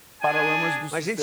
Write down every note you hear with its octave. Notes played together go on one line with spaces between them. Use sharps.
D4 G#4 G#5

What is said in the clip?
para Lamas do Mas a Sucesso.